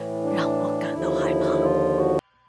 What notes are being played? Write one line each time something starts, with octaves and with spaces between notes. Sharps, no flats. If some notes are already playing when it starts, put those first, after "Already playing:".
Already playing: A2 E3
D4
D#2 D3 F3 E4
F4
F#4